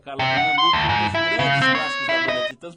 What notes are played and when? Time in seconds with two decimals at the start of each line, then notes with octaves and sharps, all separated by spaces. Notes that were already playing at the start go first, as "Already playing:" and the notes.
0.19 C3
0.37 F#5
0.58 C6
0.73 D2
0.89 G#2
1.14 E4
1.39 C#3
1.62 C4
1.75 C#5
2.09 E4
2.29 D#5